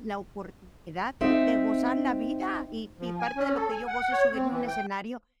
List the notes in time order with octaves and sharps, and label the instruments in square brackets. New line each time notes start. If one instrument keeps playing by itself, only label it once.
[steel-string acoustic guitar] C4 D#4 E5
[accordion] F3
G#5
C#4
A4
G#5
F#5
C#5
C4
E3
G5